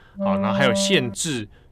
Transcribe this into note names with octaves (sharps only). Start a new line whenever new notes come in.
G3